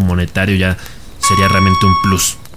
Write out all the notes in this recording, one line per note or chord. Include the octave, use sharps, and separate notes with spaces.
C#6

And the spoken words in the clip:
monetario ya sería realmente un plus,